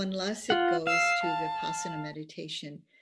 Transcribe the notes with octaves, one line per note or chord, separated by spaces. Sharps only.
F4 F#5
F5 E6 C7
A5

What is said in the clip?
unless it goes to vipassana meditation,